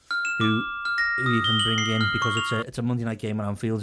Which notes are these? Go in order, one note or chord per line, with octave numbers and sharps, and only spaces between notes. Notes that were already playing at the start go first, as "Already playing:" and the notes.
F6
E7
D6
F6
A#6
D#6
G7
F#7
C7
F6
C#6
F7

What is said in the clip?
who who you can bring in because it's a it's a Monday night game at Anfield.